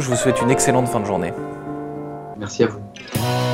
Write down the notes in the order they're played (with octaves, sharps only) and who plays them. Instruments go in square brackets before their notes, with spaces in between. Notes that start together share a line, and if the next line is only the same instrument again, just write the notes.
[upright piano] D#5
D5
C5
A#4
G3 F4 A4
D2
G3
D3
D3
D3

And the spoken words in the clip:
Je vous souhaite une excellente fin de journée. Merci à vous.